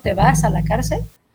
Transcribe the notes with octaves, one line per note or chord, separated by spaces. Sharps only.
A1 A2 D#3 F3